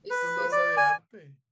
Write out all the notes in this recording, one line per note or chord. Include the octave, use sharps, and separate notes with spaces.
B4
D5
G#5